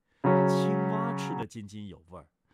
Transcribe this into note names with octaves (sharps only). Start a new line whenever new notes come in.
C#3 F#3 C#4